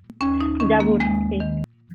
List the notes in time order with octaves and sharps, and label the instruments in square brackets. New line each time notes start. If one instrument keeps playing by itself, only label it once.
[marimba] D#2 C#4
D#4
D#3 C#4
A#3
D#2 G#3
D#3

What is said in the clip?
Yabur, sí.